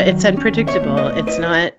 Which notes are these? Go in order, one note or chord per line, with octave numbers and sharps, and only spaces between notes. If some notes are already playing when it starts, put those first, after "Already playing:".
Already playing: F#3
D#3
D#3
C#4
D#3
B2 C#5 E5
A3
B2 B4 D#5
A3
E4 B4 D#5
E4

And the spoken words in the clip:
it's unpredictable. It's not